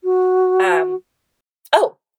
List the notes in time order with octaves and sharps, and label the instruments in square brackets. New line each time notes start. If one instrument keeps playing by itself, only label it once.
[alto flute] F#4